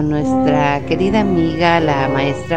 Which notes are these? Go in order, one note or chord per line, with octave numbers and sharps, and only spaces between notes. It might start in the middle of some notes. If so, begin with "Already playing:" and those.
C4
F2 A2 F3 C4
D2 G#2 D3 F#4 G#4 C5